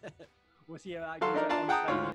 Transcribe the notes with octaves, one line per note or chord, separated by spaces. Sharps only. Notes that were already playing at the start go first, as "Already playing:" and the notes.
F#3 F#4 A4 F5 C6
D4 D#4 A#4 D5
D4 F4 D5 F5 A5 A#5
G#4 F#5 G5 A5 A#5 D#6
D2 G#2 F4 C#5